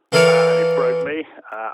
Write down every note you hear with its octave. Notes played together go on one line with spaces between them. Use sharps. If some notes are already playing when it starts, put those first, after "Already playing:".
E3 F4 A4 A#4 C#5